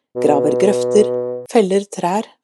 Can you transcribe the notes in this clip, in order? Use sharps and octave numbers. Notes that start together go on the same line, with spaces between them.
B2